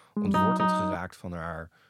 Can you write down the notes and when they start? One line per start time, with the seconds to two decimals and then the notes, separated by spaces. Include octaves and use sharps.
0.17 G#3
0.26 G3
0.34 F#3 D#4
0.60 D#4